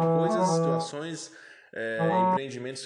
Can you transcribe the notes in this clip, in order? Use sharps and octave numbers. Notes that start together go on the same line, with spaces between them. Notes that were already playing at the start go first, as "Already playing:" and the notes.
Already playing: E3
A3
F#3
E3
E3
F#3